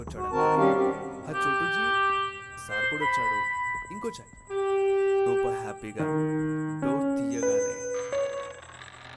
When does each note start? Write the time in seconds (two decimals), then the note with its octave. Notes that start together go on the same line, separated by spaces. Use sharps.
0.17 F#4
0.32 D#3 C4 F#4 A#4 A5
0.58 G3 C#4 G4 F5
0.75 C4 G4
1.34 G4
2.70 C5
3.01 B5
4.50 G4
5.99 D#3
6.82 C#4
7.43 B4
8.12 C#5